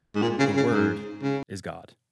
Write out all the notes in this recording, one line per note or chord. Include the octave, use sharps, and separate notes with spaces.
G#2
A#2
C#3
C#3
G#2
C#3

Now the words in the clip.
The Word is God